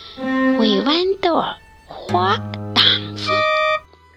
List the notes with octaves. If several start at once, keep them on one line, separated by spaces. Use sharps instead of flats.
C4
G#2
D#5 D6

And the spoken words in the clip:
为豌豆花挡风。